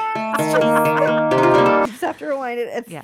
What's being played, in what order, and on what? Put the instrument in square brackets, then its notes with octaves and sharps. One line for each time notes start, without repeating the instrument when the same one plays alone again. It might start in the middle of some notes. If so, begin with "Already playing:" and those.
Already playing: [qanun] A4
A3
D#3
A#3
D#3
A#3
C3 G4
D#4
F4
G3 A#3 A#4
A4